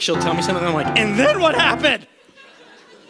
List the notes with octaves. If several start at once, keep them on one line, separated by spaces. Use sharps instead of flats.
F2 D3 F3
A5
G5
A5
F5
E2 D3 F3 G5
E2 C3 E3 F5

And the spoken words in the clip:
She'll tell me something, and I'm like, and then what happened?